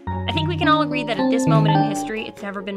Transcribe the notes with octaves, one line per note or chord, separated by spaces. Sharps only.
F#2 A#5
D#3
D4
D4
C4 A5
D#3
A5
D4 G5